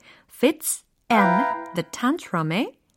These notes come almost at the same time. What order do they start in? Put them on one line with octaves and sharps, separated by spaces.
F5 G5 B4 A#5 E4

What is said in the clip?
Fits and The Tantrum의